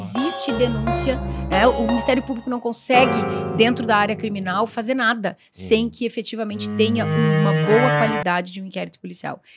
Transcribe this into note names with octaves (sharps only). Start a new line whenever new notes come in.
G4 C#5
C2 C#3 A#4
F4
C#4 G#4
A#5
G#1 F#2 F#3 A#3 G4 C5
G#2
D#3
D3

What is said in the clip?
existe denúncia né? O Ministério Público não consegue, dentro da área criminal, fazer nada sem Uhum. que efetivamente tenha uma boa qualidade de um inquérito policial.